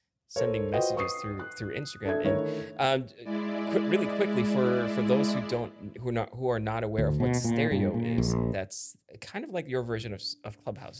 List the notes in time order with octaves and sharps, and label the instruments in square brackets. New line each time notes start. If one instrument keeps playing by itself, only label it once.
[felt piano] A4 A#4 C5 C#5
F4 F#4 B4 C5 D#5 G5
B4 C#6 D#6 C7
F#6
D4 A4 E5 G#6
D3 D#3 A3 E4 A#4 C#5
[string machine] G#3 E4 D5
[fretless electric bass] D2
B2
A#2
G2
A#2
A#1